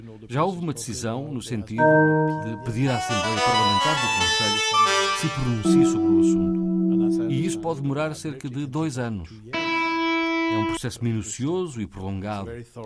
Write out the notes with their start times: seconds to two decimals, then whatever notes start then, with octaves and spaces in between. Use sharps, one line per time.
1.78 D#3 D#5 A#5 G6
2.86 F#4
3.09 D4
3.23 E4
3.37 B3
3.54 B5
3.80 C#4
3.97 A5
4.20 A4
4.56 A4
4.74 D6
4.86 G3
5.65 F#3 E4
9.54 E4